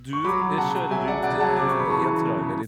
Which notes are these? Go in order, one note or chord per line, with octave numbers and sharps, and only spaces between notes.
C#6
F#3 B5 D6
F#3
C#3 F#5 A5
C#3
F#3 E5 G#5
F#3 D5 F#5
C#3 D5 F#5
F#3 F#5 A5
C#3 D6
C#6
C#3
B5
E3 A5 C#6
E3
C#3
C#3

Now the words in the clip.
du eh, kjører rundt eh, i en trailer i